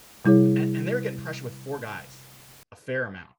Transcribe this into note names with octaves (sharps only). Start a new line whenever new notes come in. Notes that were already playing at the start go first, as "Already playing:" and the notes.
C3 G3 E4 G#4 C#5